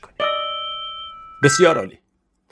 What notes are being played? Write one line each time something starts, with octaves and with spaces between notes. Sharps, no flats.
D5 D#5 E6 D7 F#7 G7
E6 G6 B6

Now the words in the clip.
کنین. بسیار عالی.